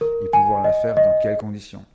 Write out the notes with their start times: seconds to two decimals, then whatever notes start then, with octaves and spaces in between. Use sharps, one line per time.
0.01 A#4
0.33 G#5
0.64 D#5
0.97 D#5